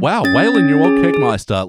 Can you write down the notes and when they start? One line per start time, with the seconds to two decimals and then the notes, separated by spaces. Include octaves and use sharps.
0.24 C#4 A6
0.55 C#4
0.84 G#4
1.14 G#4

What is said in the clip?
Wow, Waylon, you old Kegmeister.